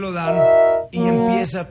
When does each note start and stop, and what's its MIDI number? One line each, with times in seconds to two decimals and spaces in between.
0.25 0.79 64
0.25 0.79 66
0.25 0.79 70
0.25 0.79 75
0.25 0.79 76
0.96 1.42 54
0.96 1.42 58